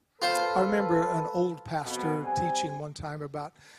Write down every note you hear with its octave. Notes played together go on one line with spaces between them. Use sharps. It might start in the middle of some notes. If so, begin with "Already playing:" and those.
F4 A4 B4 C5
F2 B2
G3 C4 G#5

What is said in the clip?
I remember an old pastor teaching one time about